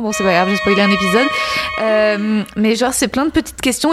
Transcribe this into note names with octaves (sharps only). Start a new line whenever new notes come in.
D#5 C#6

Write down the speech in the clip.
Bon, c'est pas grave, j'ai spoilé un épisode. Euh, mais genre, c'est plein de petites questions.